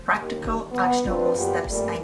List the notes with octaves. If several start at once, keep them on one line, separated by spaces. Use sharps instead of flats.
D#2
B3
D2 C4 D4 F4 B4
A#2 F#3 B3 F4 G4
F2 A#2 G3 A3 A#4 D5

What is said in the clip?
practical, actionable steps I